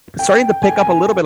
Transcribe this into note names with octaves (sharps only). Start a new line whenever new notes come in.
G5
G#5